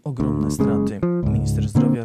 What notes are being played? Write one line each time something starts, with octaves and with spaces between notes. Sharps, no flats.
D2
F#1 C#3 G#3
F3
C#2 G#2
A#2 D3 A#3 C4